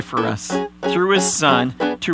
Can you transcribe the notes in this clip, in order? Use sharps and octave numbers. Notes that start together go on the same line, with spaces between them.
B3 E4 A4
F#3 C#4 G#4
F#3 C#4 G#4
F#3 C#4 G#4
F#3 C#4 G#4
B3 D4 G#4 B4